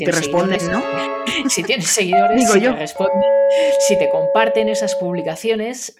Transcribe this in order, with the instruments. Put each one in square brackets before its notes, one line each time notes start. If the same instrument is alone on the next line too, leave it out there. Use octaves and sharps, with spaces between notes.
[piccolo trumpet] C#5
[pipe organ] C#4 G#4 [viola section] A4 E5
[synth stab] F5
[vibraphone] C#5 A5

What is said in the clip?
te responden, ¿no? Si tienes seguidores, si te responden, si te comparten esas publicaciones,